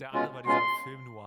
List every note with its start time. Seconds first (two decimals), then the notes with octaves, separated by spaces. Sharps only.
0.13 B2 G#3 C#4 F4
0.45 B2 G#3 C#4 F4 C6